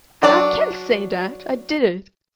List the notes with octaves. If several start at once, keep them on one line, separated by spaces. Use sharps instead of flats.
F#3 D4 D5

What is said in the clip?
I can't say that. I did it.